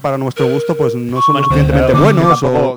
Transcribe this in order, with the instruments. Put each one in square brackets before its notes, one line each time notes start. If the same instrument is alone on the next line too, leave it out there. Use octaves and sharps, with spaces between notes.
[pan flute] A#4
C#6
[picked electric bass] D2 D3 C4 [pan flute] C5
[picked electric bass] D3 C4 [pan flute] D6